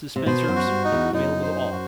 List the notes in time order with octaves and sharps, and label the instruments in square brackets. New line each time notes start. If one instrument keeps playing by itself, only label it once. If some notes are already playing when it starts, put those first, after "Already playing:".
[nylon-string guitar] C3
[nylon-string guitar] B2 [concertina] C5
[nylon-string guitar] F#2
[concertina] F#4
[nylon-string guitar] G2
[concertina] D#4
[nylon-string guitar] E2
[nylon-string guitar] F#2 [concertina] D#4
[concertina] C5
F#4